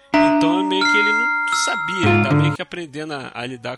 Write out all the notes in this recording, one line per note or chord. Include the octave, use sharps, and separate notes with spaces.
D4 E5 A#5
F6 C7
E6
G#2 F4
D3